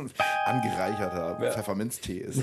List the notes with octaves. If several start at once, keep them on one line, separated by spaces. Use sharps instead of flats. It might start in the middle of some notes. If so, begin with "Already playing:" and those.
D#5 G5 G#5 G6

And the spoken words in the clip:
ein angereicherter Pfefferminztee ist